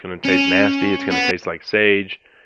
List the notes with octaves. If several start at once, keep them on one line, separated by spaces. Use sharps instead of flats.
C#4
B3